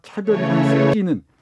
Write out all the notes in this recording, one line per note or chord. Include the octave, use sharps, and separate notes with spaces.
C#3 E3 A3 C#5